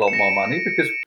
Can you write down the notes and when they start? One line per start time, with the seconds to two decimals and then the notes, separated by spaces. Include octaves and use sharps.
0.02 E7
0.08 C#7
0.13 A#6
0.19 D7